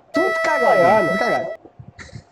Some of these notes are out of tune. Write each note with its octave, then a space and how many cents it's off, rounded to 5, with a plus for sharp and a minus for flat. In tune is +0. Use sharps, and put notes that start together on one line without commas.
E5 -15